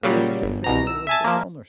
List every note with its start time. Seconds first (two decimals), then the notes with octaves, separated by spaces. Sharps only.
0.03 A#2 C#3 F#3 G3
0.42 G1
0.64 C2 B2 A#5
0.87 E6
1.07 E5 G#5 A5
1.24 F3 A#3